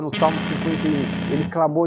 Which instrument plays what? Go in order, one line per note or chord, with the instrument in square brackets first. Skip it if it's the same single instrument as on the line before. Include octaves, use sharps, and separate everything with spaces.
[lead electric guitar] F2 G#3